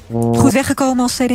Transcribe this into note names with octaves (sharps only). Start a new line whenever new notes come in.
A#2